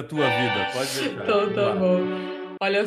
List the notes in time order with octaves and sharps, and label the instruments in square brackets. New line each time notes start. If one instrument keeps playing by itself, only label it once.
[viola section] B4 D5 F#5 G5 A5 A#5
C#4
G4 A4
F#3 D4 F#4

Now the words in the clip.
a tua vida. Pode deixar. Então, tá bom. Olha